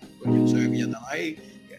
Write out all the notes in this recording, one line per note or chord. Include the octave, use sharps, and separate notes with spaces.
B2 G#3 D#4